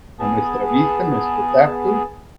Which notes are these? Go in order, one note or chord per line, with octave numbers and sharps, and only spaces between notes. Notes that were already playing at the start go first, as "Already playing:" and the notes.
B3 G#4 A5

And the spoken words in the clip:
a nuestra vista, a nuestro tacto